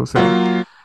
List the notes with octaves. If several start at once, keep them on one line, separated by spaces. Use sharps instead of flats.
F#3 A#3 F4 F#5